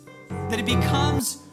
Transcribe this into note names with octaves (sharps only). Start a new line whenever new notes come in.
C5
F#1
F1 F2 B2 E3 C6 D6
F4 A4